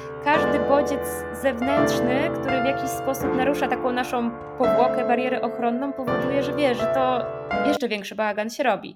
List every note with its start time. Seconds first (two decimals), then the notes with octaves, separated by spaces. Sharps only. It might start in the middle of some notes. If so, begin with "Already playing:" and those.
Already playing: D2 C3
0.33 E2 D3 G#3 B3 F4 D5
1.62 F5
1.69 E5
1.77 D2 C3 E3 A3 D5
2.48 F5
3.21 D2 D3 F3
4.64 D3 A3 C4 E5
6.07 D2 C3 F3 B3 D5
6.79 E5
7.51 D3 G#3 B3 F5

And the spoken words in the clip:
każdy bodziec zewnętrzny, który w jakiś sposób narusza taką naszą powłokę, barierę ochronną, powoduje, że wiesz, że to jeszcze większy bałagan się robi.